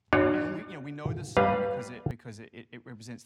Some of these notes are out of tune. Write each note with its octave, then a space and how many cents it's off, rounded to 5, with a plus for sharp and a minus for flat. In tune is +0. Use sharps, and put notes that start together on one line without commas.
D4 +35 F#4 +0 C#5 +0
G3 +0 B4 +0 F5 +0